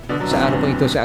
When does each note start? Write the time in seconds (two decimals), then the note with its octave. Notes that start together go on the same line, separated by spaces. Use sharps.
0.09 B2 D3
0.20 D3 F#3
0.31 C3 E3
0.43 E2 G2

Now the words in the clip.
sa araw po ito sa